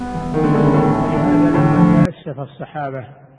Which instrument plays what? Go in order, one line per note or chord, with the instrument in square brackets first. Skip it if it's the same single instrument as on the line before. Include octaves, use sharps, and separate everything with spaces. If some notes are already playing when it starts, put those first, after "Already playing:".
Already playing: [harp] G3 B3
E3
[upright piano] D#3 [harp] E3
[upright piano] D3
[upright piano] D3 [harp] G#3
[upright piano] C#3
[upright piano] A2 [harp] A3
[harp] A3
D4
A3
[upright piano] A2 [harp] D3
[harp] F3